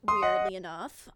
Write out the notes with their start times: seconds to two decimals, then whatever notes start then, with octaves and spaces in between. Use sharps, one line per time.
0.08 C6 D#6
0.22 D#5 F#5